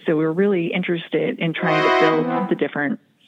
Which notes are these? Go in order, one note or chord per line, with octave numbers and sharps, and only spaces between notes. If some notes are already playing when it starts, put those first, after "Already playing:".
E4 F#4 C5 D#5
E3 B3 C4